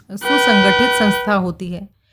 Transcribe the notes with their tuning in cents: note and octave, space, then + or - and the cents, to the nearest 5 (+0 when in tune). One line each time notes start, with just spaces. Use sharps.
B4 -20 G5 -40